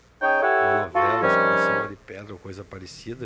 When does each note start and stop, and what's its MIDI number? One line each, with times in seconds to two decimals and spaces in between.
0.22 0.38 61
0.22 0.38 63
0.22 0.38 68
0.22 0.38 73
0.22 0.38 79
0.42 0.80 64
0.42 0.80 67
0.42 0.80 69
0.42 0.80 73
0.42 0.80 78
0.42 0.80 80
0.95 1.22 65
0.95 1.22 66
0.95 1.22 69
1.22 1.82 48
1.22 1.82 51
1.22 1.82 53
1.22 1.82 55
1.22 1.82 61